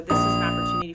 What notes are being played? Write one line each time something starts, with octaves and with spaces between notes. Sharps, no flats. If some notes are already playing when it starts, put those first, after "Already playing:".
A#1 D#6